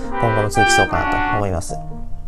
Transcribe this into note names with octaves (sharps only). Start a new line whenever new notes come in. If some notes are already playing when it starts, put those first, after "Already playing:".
C4 G4 B4
G4 G5
C#4 D4 F#4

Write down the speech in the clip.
今後も続きそうかなと思います。